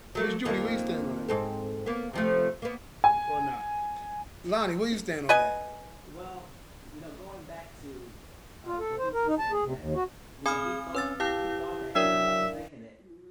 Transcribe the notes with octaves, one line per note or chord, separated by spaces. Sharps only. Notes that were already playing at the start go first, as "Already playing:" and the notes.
F#3 A3 A#3
F2 D#3 A#3
G#2 C4 A4
A#3 B3
C3 F3 A3
A#3 B3
G#5
B4 D#5 G#5
F4
A4
C5
A#4
D#4
A5
G#4
C3
D#2
F#4
C4 G#4 G#5 B5 D#6 F6
C#4 B4 E6 A6
E4 G4 F5
F#3 D4 A#4 D5 E5